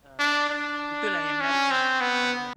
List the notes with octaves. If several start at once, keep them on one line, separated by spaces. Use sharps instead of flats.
D4
D4
C#4
C4
B3